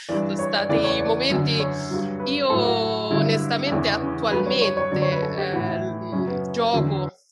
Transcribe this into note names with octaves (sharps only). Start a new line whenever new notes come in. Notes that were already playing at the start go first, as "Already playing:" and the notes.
G2 E3 D5
C#5
D5
E2 C#3 E3 D5
C#5
D5
F#2 D3 F#3
C#5
G2 F#3
B4
A2 F#3 A4
F#4
F#4
G2 D3 F#3 E4
D4
E2 C#3 E3 C#4
C#4
G2 F#3 B4
C#5
C#5
C#5
F#2 D3 F#3 D5
C#5
B4
A4
G4
A2 E3 F#4
E4
F#2 C#3 F#3 C#4
B3
E2 D3 F#3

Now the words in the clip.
Sono stati momenti io onestamente attualmente eh, gioco